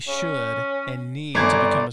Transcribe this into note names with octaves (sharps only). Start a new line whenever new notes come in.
C#4
G1 D5 G#6